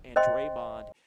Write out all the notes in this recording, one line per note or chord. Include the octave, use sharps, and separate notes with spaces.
C5 D#5 G5 C6